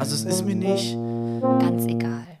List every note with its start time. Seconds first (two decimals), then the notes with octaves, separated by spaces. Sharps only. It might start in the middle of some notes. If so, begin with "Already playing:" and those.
Already playing: A2
0.26 F#3
0.64 A#2 G3
1.41 A#2 C4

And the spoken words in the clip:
Also es ist mir nicht, Ganz egal.